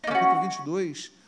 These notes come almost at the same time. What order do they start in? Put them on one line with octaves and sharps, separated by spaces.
D#4 A#3 C#4 F#4